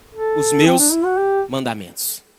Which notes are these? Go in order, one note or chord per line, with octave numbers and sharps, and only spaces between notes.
A4
C4
D4
E4
F#4
G4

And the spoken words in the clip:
os meus mandamentos.